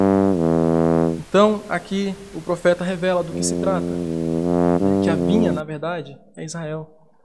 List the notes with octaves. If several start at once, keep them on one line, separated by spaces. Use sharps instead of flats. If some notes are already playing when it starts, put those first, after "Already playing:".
Already playing: G2
E2
F2
E2
F2
G2
F2